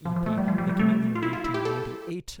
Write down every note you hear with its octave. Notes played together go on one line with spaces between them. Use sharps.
F3
F3
A3
G3
F3
G3
G3
A3
F4
E4
F4
E4
G4
A4